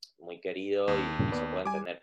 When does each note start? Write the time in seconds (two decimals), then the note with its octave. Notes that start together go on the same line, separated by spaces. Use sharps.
0.88 D#2
1.19 G2 A#2 C#3
1.32 B3 B4 D5
1.66 G3 G#5 D6